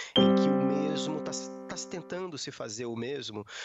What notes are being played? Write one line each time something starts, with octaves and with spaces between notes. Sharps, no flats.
G3 C4 G7